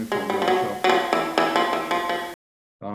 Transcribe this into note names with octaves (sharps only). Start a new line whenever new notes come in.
G#3
G3
F3
F#3
F#3
F3
E3
E3
F3
E3
F3
F3